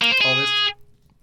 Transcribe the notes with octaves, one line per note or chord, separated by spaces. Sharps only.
A#3
C5
G#4